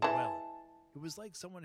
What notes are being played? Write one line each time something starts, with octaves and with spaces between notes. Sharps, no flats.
E3 G#3 A5